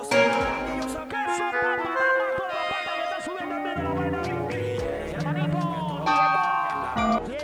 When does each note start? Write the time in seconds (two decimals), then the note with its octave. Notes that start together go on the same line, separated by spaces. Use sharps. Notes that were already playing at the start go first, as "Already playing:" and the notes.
0.11 E3 A#3 C#4 A#4
0.33 C4
1.13 G#5
1.26 F4
1.52 B3
1.78 E4
1.95 C5
2.50 D#5 F5
3.40 D4 D#5 E5 F#5 G5
3.76 F2 D3 C#4 G4 B4 A#5
4.18 F4 D5 F#5
4.46 A#4 B4
5.15 D3 D#3 F3 D5
6.06 G5 A5 C#6 D#6 G6
6.96 A3 F5 D6 D7